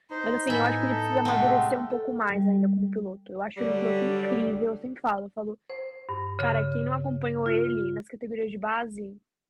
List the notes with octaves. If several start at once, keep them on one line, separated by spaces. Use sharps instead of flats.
D#4 C5
A2 B3 E5 G#5
A4
C3 G#3 A3 C4 F#5
A4
G3
D3 F#3 G3
C5
G2
C#3
F4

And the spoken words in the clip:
Mas, assim, eu acho que ele precisa amadurecer um pouco mais ainda como piloto. Eu acho ele um piloto incrível, eu sempre falo. Eu falo, cara, quem não acompanhou ele nas categorias de base,